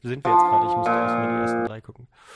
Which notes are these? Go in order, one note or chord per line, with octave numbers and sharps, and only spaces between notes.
F3
A#2